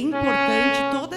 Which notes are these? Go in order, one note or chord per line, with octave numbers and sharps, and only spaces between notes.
C#4